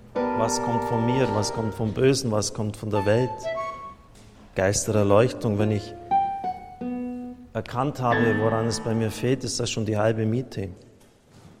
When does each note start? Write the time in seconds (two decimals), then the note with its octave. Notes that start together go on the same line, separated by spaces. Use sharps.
0.16 G3 B3 A#4 B4 A5
2.95 A5
3.44 E5
3.56 C#6
4.92 D4
5.59 F4
6.11 G5
6.44 F#5
6.81 B3
8.10 D#2 A3 B3 G#6 A6